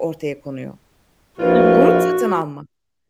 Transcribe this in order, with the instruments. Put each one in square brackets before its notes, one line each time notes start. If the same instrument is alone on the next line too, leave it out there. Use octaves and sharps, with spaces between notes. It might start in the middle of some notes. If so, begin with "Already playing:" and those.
[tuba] A#1 [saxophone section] E3 F4 [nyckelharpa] F#4